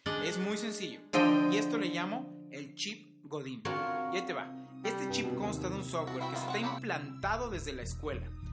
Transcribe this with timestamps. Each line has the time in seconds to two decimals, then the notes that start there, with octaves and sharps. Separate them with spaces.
0.06 G#3 D4 D5 D#5
1.13 D3 F3 D4 D#5 G5
3.65 C4 D4 F4 F#4 A#4 C#5
4.84 G3
5.09 G2
5.23 B2
5.41 D#2
6.07 D4 F#4
6.20 E4 F#4 E5 G5 B5
6.34 D#3 G3 A#3 B3 F4
6.48 C4 F#5
6.63 A#3 G4 A4 C#5 B5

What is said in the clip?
es muy sencillo. Y esto le llamo el chip Godín. Y ahí te va. Este chip consta de un software que se está implantado desde la escuela